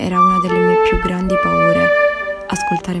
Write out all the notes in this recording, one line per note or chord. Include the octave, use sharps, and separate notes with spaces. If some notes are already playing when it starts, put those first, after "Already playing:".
D6
A4
D5
G#5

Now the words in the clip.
era una delle mie più grandi paure, ascoltare